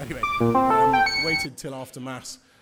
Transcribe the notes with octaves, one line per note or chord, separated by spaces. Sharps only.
D6
A#2
C4
A4
G5
C#7